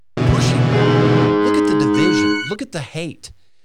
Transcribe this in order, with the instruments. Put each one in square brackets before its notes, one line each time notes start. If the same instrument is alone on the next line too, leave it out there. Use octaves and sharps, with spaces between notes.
[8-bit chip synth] B2 D3 E3
[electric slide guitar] D#4 G#4
[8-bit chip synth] F#6 C#7